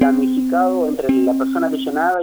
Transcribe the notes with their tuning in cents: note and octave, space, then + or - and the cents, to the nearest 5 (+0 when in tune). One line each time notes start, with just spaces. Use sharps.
C4 -20
C4 +30